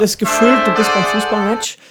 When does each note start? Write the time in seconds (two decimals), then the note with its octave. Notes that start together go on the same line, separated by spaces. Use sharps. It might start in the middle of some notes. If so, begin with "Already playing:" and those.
0.25 A3 D4 G#4 C5 E5 A5
0.75 G#4 A4 C5 D5 F#5
1.29 A4